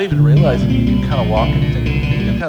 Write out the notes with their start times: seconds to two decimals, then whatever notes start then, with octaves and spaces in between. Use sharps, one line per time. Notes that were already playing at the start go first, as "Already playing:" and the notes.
0.11 D3
0.36 C2 G3
0.53 G3
0.61 A#2
0.70 C4
0.86 C2 G3
1.11 A#2 F3
1.36 C2 D3
1.61 A#2
1.86 C2 D3
2.03 D3
2.11 A#2
2.20 G3